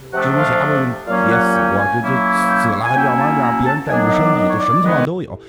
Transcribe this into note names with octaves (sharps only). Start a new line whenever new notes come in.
C3 F3 A3 D4 F#5
F5
A#2 F#3 A#3 C#4 F5
F5
F#5
G5
G#5
F#3 A#3 C#4 E4
G5
G#5
F#3 A#3 C#4 E4 G5
G#5
A5
A#5
A5
D#3 F#3 B3 D4 G#5
D#5
E5
D5
D#5
C#5
D5
D#3 G#3 B3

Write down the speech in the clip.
蜘蛛侠不是也死过，就就死了，要不然让别人占据身体，就什么情况都有。